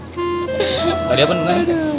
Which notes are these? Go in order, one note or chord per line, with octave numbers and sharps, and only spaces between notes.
F4
C5
E5